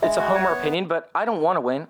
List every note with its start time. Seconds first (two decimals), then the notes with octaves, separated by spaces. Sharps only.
0.03 G#3 E5
0.18 F#4
0.35 C#5
0.51 B3